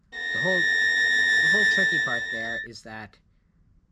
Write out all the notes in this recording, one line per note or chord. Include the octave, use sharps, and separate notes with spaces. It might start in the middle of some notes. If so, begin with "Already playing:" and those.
A6 A#6